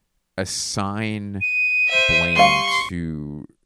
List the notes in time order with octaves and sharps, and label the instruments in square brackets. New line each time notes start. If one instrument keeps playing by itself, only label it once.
[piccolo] D#7
[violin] C5 E5
[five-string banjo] G3 F5 [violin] C6 C#6